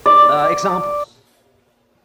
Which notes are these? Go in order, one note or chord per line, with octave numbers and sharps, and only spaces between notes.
D5